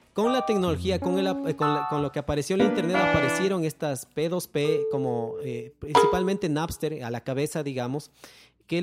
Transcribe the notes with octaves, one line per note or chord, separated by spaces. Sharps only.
D#5 G5 D6
F2
C#4
F#5 A5 C#6 D#6 E6 F#6
A#3 D4 B4
E3 D4 F5
A4
G#4 A#4 B5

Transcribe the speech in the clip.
con la tecnología, con, el, eh, con, la- con lo que apareció en la internet, aparecieron estas P2P, como eh, principalmente Napster, a la cabeza, digamos, que